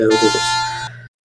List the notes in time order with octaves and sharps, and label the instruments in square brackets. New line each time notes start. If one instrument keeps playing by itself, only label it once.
[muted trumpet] F4 [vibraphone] A5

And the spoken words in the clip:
era horroroso.